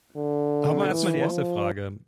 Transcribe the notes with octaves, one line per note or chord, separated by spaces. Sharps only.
D3
E3
F3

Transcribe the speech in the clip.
Machen wir erstmal die erste Frage.